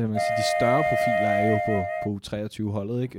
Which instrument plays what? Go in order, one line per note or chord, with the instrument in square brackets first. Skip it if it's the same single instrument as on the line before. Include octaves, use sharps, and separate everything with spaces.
[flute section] D#5 F5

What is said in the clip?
Man kan sige, de større profiler er jo på, på U23-holdet, ikke?